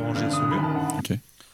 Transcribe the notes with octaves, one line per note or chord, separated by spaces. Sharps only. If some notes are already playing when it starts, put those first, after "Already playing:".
Already playing: G2 D3 F6
G2 D3 F6
D#6
F#2 D#3 B5
A5
F#5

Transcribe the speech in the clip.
Angers et Saumur. Ok.